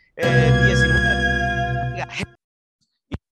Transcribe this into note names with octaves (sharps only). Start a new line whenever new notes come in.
C2 B2 G3 A#3 B3 F4 G#6